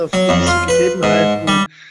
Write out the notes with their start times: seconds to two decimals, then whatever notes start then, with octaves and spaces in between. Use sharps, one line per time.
0.13 F#3
0.29 F2
0.47 F4
0.68 B4
1.03 G#2
1.47 G3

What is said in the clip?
auf gewisse Gegebenheiten.